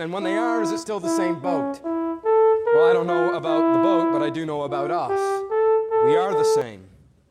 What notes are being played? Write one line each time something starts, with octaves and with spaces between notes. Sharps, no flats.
E4
E4
C#4
E4
A4
A#4
F4
E4
F4
G4
A4
A4
A4